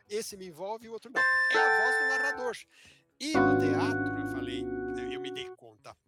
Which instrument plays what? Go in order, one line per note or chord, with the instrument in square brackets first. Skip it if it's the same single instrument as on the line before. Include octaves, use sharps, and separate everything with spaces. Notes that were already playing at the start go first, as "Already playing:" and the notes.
[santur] C5 [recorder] A6
[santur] A4 F#5 G5
[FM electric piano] G#1 B3 F4 [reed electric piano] C#4 D4 [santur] F#4